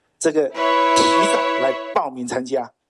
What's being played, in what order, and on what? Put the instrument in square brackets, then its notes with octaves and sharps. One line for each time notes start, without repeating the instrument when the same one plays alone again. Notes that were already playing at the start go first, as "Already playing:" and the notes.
[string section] E4 C#5 [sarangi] B4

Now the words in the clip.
这个提早来报名参加。